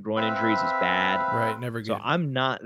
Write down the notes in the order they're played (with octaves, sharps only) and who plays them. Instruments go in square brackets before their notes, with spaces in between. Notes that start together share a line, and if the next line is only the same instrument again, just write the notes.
[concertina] C4 B4 E5 F5 B5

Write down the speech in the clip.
groin injuries is bad. Right. Never good. So I'm not